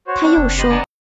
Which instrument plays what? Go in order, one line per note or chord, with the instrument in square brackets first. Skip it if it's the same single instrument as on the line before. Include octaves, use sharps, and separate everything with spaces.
[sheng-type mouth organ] F#4 C5 C#5
C4 D4
[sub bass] F#1
[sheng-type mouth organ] G4 C6 [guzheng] D#5 B5
[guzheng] D3 A#3 B3 [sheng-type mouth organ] D5 G#5 A5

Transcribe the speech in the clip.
他又说